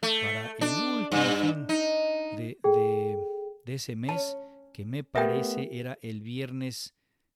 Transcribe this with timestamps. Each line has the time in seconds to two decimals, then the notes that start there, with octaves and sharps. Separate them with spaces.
0.03 A3
0.61 D4
1.12 G2
1.69 D#4
2.64 G#4 A4 G5
4.09 C#4 A5
5.16 A3 B3 G4 A#4 E5 G5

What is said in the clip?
para el último fin de, de, de ese mes que me parece era el viernes